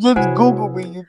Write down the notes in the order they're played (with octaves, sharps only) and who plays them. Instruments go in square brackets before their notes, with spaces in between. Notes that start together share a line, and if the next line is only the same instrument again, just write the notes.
[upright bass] C3 [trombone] F#3 [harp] B3 E4 G#4 [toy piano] C5 F#5 G#5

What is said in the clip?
just Google me. You